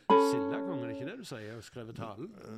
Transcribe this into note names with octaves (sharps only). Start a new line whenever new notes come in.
C#4 A4 B5